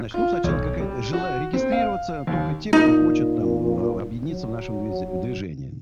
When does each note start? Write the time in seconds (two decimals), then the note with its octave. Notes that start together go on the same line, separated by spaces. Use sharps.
0.14 F4
0.44 B1
0.80 G3
1.13 F#4
1.53 C4
1.72 F5
2.27 D#2
2.73 A#2 D#4
4.30 F#3